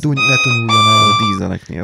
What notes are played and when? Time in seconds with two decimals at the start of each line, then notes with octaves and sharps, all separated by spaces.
0.17 D#6
0.70 D6